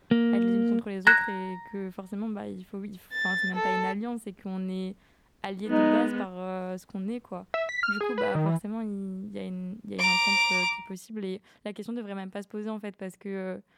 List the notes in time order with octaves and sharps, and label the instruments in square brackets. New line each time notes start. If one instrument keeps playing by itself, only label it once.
[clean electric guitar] A#3
[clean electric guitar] A#5 [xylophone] F#6 G#6 A#6
[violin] A6
A4
[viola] G#3 B3 [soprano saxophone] D#4
[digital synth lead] E5
B6
F6
G#4
B4
D#3
E3
[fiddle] A#5 D6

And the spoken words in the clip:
à être les unes contre les autres et que forcément, bah, il faut, enfin, c'est même pas une alliance, c'est qu'on est alliés de base par euh, ce qu'on est, quoi. Du coup, bah, forcément, il y, a une- il y a une entente euh, qui est possible et la question devrait même pas se poser en fait parce que euh,